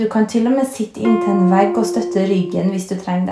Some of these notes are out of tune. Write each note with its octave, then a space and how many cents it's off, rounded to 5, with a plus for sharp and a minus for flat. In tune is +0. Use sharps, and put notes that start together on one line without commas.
F4 +15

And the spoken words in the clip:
Du kan til og med sitte inntil en vegg og støtte ryggen hvis du trenger